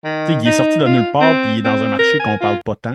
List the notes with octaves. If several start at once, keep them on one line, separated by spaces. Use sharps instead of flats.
D#3
D#4
F4
C4
C4
A#4
G#5
F4